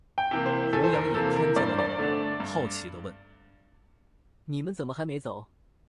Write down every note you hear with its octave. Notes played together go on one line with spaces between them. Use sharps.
G5
C3 E3 A#3
C5
E2 A4
C5
A#4
C3 E3 A#3 A4
A#4
G2 D5
C5
D5
D3 A3 D4
G2